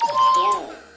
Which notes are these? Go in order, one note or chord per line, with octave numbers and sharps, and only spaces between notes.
A#5
D5
C6